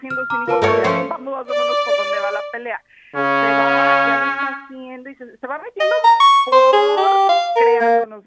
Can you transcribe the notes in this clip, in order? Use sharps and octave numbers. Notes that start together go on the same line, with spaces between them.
F6
A#5 D6 F6
A#3 F4 B4 A5
A3 A#3 A#4 C#5
F3 C#4 C5
D5
C#3 C#4
D#5
A#5
C#6
C5
G#4
G4
F5
A#4
A#3